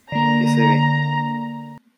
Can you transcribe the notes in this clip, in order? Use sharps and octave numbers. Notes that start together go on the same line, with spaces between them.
D3 A#3 A#5